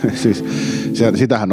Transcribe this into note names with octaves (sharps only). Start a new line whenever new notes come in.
C4
E3
A3
C#3
C4
E3
A3